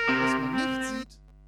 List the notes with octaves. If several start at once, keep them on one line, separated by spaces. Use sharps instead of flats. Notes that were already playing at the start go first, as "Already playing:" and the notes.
Already playing: A#4
C3
C4